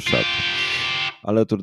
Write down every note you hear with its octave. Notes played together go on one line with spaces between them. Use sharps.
F4 G4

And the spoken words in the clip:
7. Alături